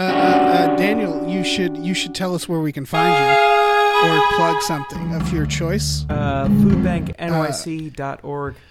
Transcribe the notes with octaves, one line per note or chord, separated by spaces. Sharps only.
C#4 D4 F#4 G4
G#4 F5
B5
E3
D2
D#1
D3 G#3
F2 C4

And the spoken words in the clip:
uh, uh, Daniel, you should you should tell us where we can find you, or plug something of your choice. Uh, foodbanknyc.org.